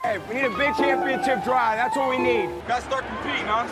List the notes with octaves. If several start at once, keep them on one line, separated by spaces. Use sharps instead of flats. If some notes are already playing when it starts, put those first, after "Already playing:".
Already playing: C6
C#6
D#6
A5
D4 F4 A4 C#5 G#5
G5
F#5
F#5
G5
F#5
G#5
A5
G#5
A5
A5
A#5
C#6
C6
F4 G#4 B4 A5
G#5